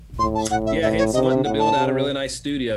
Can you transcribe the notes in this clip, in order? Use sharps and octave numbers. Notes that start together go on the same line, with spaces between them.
A2 C6
A5
A2 F#5
E5
A2 E5
C#5
C3 D#5
E5
A2 F#5
A5
C3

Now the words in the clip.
Yeah, hence wanting to build out a really nice studio.